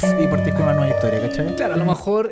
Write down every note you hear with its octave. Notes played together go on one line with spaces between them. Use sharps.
F#3 D5
G2 D#5
G2 D#5
A#4 D5
C#4
F4
E3